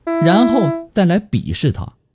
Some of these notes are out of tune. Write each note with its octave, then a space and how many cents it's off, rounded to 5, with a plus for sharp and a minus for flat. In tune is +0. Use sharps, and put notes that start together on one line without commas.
E4 +15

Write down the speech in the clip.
然后再来鄙视他。